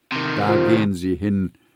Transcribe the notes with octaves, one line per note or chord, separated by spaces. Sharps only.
C3 D#3
F4 C5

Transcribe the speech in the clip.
da gehen Sie hin,